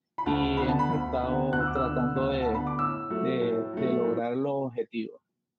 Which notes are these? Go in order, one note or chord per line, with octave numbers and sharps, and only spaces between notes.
B5
D2 A5
D3 B3 B5
A5
B5
D2
D3 B3
D2 F#6
E6
D6
E6
D3 B3
D2
F#5
B3 A5
D3 B5
D6
A2 E6
F#3 A3
A2
F#3 A3
A2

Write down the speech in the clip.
y hemos estado tratando de, de, lograr los objetivos.